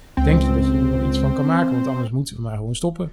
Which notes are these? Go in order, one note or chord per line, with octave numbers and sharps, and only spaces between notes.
C#2 C4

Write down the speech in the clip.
denk je dat je er nog iets van kan maken? Want anders moeten we maar gewoon stoppen.